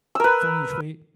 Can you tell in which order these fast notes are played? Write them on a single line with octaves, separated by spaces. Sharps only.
E6 A#4 B4